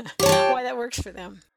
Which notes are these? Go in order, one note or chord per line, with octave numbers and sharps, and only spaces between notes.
F4 G4 C#5 G5 A5